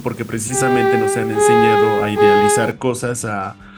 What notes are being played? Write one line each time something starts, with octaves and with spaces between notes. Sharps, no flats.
G4
G#4
G#4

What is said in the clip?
Porque precisamente nos han enseñado a idealizar cosas, a,